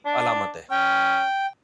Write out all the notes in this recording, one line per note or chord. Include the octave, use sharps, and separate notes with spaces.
D4
C#4 G5